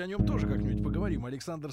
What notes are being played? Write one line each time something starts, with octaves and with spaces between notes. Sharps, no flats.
A#1 G#2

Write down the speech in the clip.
о нем тоже как-нибудь поговорим. Александр